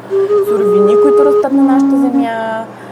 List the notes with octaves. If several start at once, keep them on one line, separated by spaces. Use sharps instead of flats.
G4
G#4
G4
G#4
G4
G#4
C#4
C#4